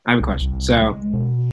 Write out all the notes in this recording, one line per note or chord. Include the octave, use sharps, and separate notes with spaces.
C2
C2
G#3
B2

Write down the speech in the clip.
I have a question. So,